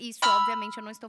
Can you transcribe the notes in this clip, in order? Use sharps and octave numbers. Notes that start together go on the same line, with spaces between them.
B5 E6 F6